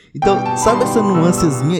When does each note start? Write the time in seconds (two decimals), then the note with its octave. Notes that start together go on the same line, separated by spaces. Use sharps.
0.22 B2 G3 G5
0.46 A5
0.62 B5
0.68 B2 G3 C6
1.14 B2 G3 E6
1.38 E6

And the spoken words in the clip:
Então, sabe essa nuancezinha?